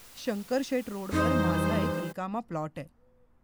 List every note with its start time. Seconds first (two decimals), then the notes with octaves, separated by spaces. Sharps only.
1.12 F2 E3 G3 D#4 C5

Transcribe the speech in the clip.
शंकरशेठ रोडवर माझा एक रिकामा प्लॉट आहे.